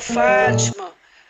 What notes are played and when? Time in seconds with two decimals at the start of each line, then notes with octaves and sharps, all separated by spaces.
0.09 A#3
0.16 D#5
0.28 G3
0.40 A4
0.47 A#2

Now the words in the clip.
Fátima.